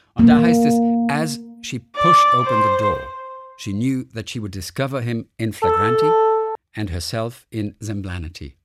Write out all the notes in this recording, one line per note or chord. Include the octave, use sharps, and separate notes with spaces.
A#3
D5
C5
A4